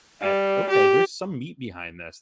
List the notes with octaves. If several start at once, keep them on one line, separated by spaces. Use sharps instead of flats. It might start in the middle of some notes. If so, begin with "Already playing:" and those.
G3
G4